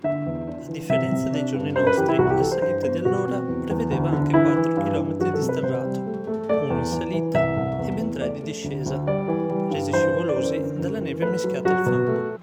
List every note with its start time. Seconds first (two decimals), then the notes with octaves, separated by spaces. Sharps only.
0.04 D3 E5
0.26 E2
0.48 D4
0.69 E3
0.89 C3 E5
1.12 C3
1.33 D4
1.54 G2
1.76 F#2 C5
1.87 B4
1.97 E3 G4
2.08 E4
2.19 C2 F#4
2.30 G4
2.40 E3 A4
2.52 C5
2.62 G2 C5
2.83 B3 C5
3.05 B2 F#4
3.27 C4
3.48 E2
3.70 E2
3.91 D2
4.12 D3
4.34 E3 E4
4.56 E3
4.77 G2
4.99 G2
5.20 F#3 F#4
5.34 A4
5.41 C3
5.49 B4
5.63 C3 C5
5.85 G3
6.06 A3
6.27 A3
6.49 A3 D5
6.70 E2
6.92 E3
7.13 E3
7.34 C2 E5
7.57 C2
7.78 E2
7.99 E2
8.21 A3 D5
8.43 A3
8.64 D2
8.86 D2
9.07 G3 D5
9.28 E3
9.50 G3
9.71 G2
9.92 E3 C5
10.14 E3
10.29 D5
10.36 F#2 C5
10.57 D3
10.79 F#2
11.01 E3
11.21 A3 B4
11.44 F#3
11.65 F#3 F#4
11.86 B2
12.08 A3